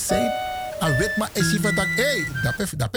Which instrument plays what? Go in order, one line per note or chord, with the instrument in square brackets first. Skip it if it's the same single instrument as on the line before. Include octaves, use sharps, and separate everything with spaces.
[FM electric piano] D5 D#5 [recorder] F#5
[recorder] A6
[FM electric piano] E3 F6 [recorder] G#6
[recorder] B6
G6